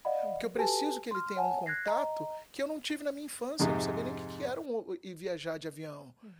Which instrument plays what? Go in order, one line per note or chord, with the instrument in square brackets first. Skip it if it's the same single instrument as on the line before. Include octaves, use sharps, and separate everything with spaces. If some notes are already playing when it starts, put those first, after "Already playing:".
[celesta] D5 D#5 F5 F#5 B5
F#4 G4 A4 B4 G#5 A5
C6 F6
C#5 F#5 G#5 A5
F#6 G#6 A#6 C7
D#5 A#5
[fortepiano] F2 G#2 C3 G#3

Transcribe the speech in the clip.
Porque eu preciso que ele tenha um contato que eu não tive na minha infância, eu não sabia nem o que, que era um, e viajar de avião.